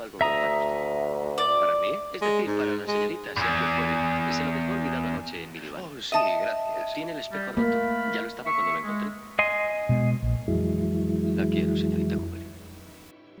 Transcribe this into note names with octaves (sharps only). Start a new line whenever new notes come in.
D2 E5 A#5 D#6
D5
G#3
G#2
G#3
E2 G2
D#5 E5 A5 D#6
G3
A3 A#3 A#4 B5
E5 C#6
G#3
D#5 G#5 C6
B2 G#3
A#1
F2 E3 F#3 G#3 E4